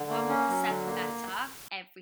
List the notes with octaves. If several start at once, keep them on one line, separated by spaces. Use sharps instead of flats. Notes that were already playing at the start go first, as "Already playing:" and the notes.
Already playing: D3
A#3
C#4
F#3
D3
A#3